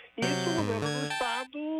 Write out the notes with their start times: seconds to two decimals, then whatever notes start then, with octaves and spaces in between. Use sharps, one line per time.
0.22 C3 F#3 G6
0.58 G#2
0.82 D3 G#6
1.10 G5 A5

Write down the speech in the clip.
Isso o governo do estado